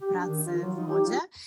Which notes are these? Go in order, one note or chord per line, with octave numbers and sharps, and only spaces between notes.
G4
D4
D#3
F4
F#3
D#4
G4
F4